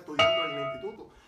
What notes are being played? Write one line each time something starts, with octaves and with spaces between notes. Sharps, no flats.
E5 D#6 C#7 F7